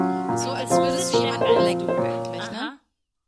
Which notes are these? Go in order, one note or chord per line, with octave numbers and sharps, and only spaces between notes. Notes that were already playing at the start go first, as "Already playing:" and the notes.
Already playing: F#3 C#4 F4
A#2
F3 C4 F4
A#2 A#4
C5
A#4
F3 C4 F4 C5
C5
A#2 C#5